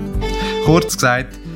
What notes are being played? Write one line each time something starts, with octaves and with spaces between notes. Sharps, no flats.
A4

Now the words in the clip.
Kurz gesagt,